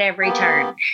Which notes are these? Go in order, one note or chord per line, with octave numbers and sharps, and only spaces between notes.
A#3 B3 G4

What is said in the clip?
every turn